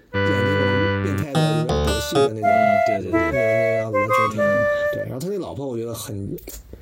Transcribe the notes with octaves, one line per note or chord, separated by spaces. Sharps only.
G2 B4
D#3
D2
D4
C#3
E5 F5
E4 A4
C#5 E5
C5
C5 C#6 D#6
D5